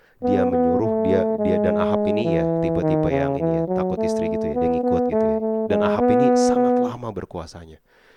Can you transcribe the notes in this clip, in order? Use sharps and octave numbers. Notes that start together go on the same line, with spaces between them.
B3
B3
A3
G#3
E3
D#3
C#3
E3
F#3
A3
B3
B3
A3
A3
G#3
B3
B3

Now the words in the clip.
dia menyuruh dia dia dan Ahab ini ya tipe-tipe yang ini ya takut istri gitu ya dia ngikut gitu ya. Dan Ahab ini sangat lama berkuasanya.